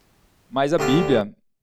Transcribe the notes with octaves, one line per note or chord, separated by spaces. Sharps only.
D2 D3 F4 G4